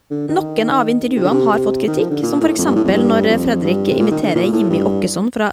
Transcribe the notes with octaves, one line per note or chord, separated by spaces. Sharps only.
D3
D#3
C3
D3
C3
C3
D#3
F3
D3
A#2
A2
F2
G2
A2
F2
G2
F2
G2
C3
A#2
D#3
D3
A#2
A2
G2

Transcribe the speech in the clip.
Noen av intervjuene har fått kritikk, som for eksempel når Fredrik imiterer Jimmy Åkesson fra